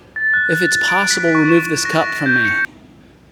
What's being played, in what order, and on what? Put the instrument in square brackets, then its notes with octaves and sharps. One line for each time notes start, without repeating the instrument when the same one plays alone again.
[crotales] A6
F#6
G#6
D7
B6
C#6
E7
A#6
G6
C#7